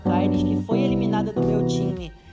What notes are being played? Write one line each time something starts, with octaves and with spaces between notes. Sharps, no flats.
G2 F#3 B3 D4
C3 G3 B3 E4
C3 E3 B3 F#4